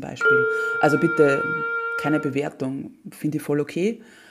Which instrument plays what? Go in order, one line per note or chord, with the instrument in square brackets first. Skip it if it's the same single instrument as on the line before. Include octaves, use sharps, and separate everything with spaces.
[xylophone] A4 F6 [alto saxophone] A#4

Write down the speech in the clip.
Beispiel. Also bitte keine Bewertung, finde ich voll okay.